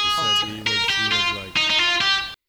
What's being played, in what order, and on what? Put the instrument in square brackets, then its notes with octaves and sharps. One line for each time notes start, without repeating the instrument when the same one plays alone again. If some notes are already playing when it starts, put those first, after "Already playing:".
Already playing: [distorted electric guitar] G#4
A#4
G4
F4
D#4
D#4
F4
G4